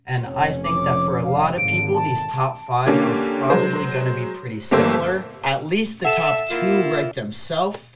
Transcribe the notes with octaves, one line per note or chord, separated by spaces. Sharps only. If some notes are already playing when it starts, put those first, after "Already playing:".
F1 C#4
D6
F5
G#1 D3 D7
A5
D3 A#3 C#4 G4
F#3 G#3 C5
G1 A3 A#3 G4 C5 E6
A4 E5 F#5 E7
A#3 E4 F4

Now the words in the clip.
And I think that for a lot of people, these top five are probably going to be pretty similar. At least the top two write themselves.